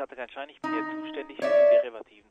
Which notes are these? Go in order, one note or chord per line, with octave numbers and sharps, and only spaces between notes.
D#4
C#5 D5 E5